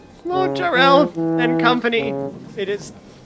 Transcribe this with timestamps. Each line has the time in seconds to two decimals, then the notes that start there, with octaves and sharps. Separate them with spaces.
0.34 C#3
0.75 F3
1.16 E3
1.97 C#3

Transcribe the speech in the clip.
Lord Jarrell and company. It is,